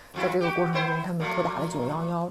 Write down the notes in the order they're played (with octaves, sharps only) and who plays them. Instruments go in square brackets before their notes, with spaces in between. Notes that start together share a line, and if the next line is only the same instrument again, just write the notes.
[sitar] F2 F3 E4
F#4 G4
B3 E4 C5
A#2 F3 A3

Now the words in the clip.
在这个过程中，他们拨打了九幺幺。